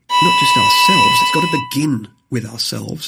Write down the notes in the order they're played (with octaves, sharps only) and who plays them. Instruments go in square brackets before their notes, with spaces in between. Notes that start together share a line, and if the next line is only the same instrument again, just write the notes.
[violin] B5 E7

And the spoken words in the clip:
not just ourselves? It's got to begin with ourselves.